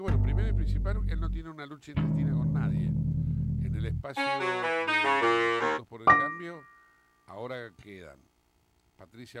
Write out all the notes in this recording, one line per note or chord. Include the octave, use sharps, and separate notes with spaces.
G1 F#2
E1 D#3 G#3 C#4
C#4
F#3
E3
D#4
C#3
A#2
D#2
D6 A#6